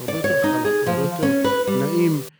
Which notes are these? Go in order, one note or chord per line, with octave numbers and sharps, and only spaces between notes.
D5
C#5
D#4
G#4
F3
C#4
B4
G3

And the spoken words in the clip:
הרבה יותר חלק, הרבה מהמם. יותר נעים